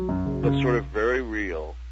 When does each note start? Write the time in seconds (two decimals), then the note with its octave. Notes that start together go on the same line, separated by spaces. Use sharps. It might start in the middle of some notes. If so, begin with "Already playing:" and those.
Already playing: F#3
0.09 F#2
0.25 F#1
0.43 C#3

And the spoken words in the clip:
but sort of very real